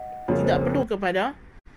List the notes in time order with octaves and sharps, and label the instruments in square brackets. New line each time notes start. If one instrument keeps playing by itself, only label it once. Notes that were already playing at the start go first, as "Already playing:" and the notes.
Already playing: [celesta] D#5 F#5
[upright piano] F2 C#3 F3 A#3 F4 [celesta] C#5
[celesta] C5
A#4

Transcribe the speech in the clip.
Tidak perlu kepada